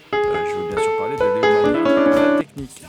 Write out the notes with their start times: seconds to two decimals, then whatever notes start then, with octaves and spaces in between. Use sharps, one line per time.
0.13 G#4
0.34 G#4
0.77 A4
1.20 B4
1.43 G#4
1.64 D4
1.74 E4
1.85 C#4
1.97 D4
2.06 C#4
2.17 D4